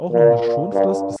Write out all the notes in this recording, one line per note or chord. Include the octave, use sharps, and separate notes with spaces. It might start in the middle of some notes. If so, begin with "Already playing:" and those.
A#2
G2